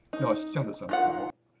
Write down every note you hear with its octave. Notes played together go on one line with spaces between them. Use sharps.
D#4
D#4 F4 F#5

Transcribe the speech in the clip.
要向着神活。